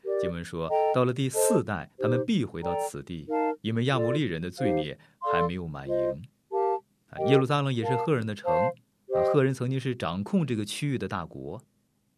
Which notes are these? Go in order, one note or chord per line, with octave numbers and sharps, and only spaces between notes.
G4 A#4 D5
A4 D#5 G5 A#5
A4 C5 D#5 A5
D#4 G4 C5
A4 D5 G5 A#5
D#4 A#4 F5 A5
F4 A4 D5
D#4 G4 C5 F5
A4 D5 F5 C6
F4 C5 D#5
G4 A#4 F5 A5
G4 A#4 D#5 G5
A#4 F5 A5
C5 F5 A5
G4 C5 D#5 G5